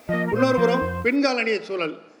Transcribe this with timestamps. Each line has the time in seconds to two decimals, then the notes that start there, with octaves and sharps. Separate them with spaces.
0.09 F3 A#3 D#5
0.26 A#4
0.33 A#2 C5
0.57 F3 A#3
0.82 F2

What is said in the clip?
இன்னொரு புறம் பெண்காலனிய சூழல்